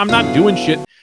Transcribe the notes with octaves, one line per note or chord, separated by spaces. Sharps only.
F#2 D3 F#3 B3 E4 F#4 F5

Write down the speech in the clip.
i'm not doing shit